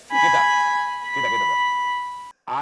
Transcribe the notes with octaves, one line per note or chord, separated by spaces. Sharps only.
G#5 B5
B5